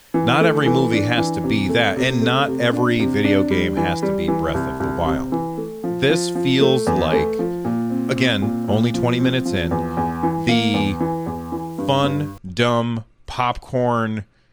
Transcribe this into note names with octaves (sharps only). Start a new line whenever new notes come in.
E3
A3
E3
D4
E3
C3
A3
C3
A3
C3
D4
C3
D4
G3
E3
G3
E3
C2
C2
C3
E3
A3
F3
F3
F3
A3
E2
A3
F3
A#2
C4
C4
A#2
A#2
F3
C4
F3
E2
E2
E3
A#3
E2
E3
E2
E3
G2
G2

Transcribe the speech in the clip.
Not every movie has to be that, and not every video game has to be Breath of the Wild. This feels like, again, only 20 minutes in, the fun, dumb, popcorn